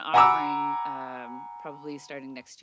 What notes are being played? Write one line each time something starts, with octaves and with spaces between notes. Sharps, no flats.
F#5 G#5 A#5 B5 D6 E6